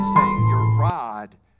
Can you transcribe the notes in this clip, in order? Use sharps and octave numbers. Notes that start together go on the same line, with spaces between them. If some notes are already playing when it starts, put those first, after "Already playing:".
Already playing: G3 A5 B5
E3 C6
A2
A2